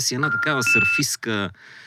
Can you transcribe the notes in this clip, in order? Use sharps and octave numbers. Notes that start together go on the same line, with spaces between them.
F6
E7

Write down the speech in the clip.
си една такава сърфистка